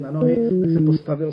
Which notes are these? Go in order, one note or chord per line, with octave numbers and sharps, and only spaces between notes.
B3
A#3
F#3
E3
D#3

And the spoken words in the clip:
na nohy, tak se postavil